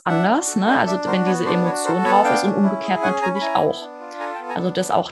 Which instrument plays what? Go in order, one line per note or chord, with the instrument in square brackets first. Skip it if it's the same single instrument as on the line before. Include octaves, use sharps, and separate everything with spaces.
[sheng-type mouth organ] D4 E5 F#5
F#4
A4
D4 D#5 F5
D4 D5 E5
F#4 A#4 C5
B3 B4 C#5
D4 C5 D5
F#4 B4 C#5
A4 A#4 C5
B3 B4 C#5
D4 F5 G5
C#4
E4
G#4
C#4 F#5 G#5
C#4 G#5 A#5
B5
E4 G#5 A#5
B3
D4
F4
A4 G#5 A#5
G5 A5
B3
G#5 A#5
D4
D4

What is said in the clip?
anders. Ne? Also wenn diese Emotion drauf ist und umgekehrt natürlich auch. Also dass auch